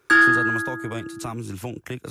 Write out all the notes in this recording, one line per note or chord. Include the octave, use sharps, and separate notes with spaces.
E4 D#6 F6 G#6